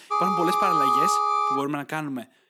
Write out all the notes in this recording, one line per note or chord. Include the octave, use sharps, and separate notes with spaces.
G#4 D6